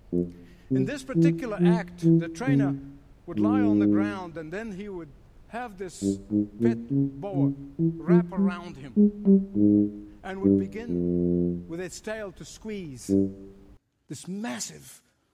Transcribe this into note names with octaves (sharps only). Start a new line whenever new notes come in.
F2
C3
E3
F3
E3
C#3
G#2
G2
G#2
A#2
C#3
C#3
E3
F3
G3
G#3
G3
G#2
G2
F2
G2